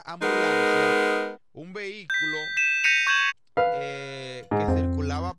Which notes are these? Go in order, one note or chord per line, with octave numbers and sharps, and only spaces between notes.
G#3 B3 D#4 A#4
G6 B6
B6 D#7 E7
G6 A#6 B6 C#7 D#7 F7
C#6 G6 G#6 E7 F#7
B4 F5
G#2
F2 C4